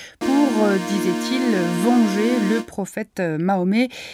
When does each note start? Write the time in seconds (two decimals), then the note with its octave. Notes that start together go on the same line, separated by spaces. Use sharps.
0.21 A#3 D#4 F4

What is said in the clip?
pour, disait-il, venger le prophète euh, Mahomet.